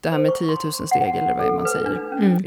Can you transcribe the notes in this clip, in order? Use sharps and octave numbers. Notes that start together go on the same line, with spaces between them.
C5
C#6
C6
F#5
A4
B4
D4
C#4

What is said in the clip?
Det här med 10 000 steg eller vad man säger. Mm.